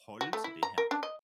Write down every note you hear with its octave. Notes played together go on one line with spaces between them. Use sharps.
F#4
A3
E4
A#5
A#4
D4
D#5